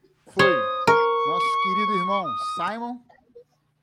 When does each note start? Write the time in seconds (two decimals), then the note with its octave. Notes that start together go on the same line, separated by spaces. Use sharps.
0.39 C5 C#5 D#6
0.87 A#4 C#6
2.24 D#6